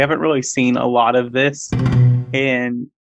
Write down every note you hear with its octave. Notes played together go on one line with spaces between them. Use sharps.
A#2
C3
E3
B2